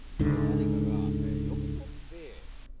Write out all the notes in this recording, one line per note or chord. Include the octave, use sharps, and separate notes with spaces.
C#2 G#2 D3